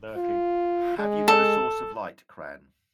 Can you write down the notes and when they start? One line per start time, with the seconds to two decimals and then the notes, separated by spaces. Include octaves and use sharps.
0.17 F4
0.99 G#3
1.28 A4